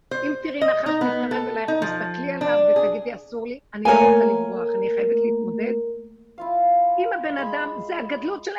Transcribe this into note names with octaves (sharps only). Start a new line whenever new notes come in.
C5
D#5
D#4
B3
A4
D#4
F3
D4
G#4
A3 A#3 A#4 C#5 G#5
E4 F4 F5
G#3 B5